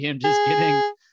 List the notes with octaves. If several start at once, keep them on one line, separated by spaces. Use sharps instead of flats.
G#4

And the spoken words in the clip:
him just getting